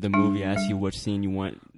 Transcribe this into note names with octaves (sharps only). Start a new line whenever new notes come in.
G3 D4
G3